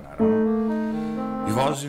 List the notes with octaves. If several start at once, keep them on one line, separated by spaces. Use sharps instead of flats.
A3 D#4
A#3
D#4
D#3
C4
D#3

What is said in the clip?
naravno, i vozi